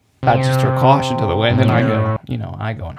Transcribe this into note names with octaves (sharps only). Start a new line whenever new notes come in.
C3
G2
A2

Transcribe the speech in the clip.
I just throw caution to the wind, and I go, you know, I go and